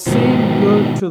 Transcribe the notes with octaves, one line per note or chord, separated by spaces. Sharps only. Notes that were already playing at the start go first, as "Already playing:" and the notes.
G#2 B2 D#3 F3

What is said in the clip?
seemed good to